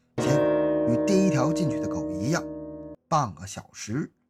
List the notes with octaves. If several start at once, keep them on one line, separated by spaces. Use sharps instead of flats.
D2 D#3 C4 F#4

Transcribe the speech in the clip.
结果与第一条进去的狗一样，半个小时